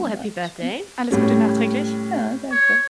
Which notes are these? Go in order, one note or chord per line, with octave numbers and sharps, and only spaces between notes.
A2 G3 C#4
C#5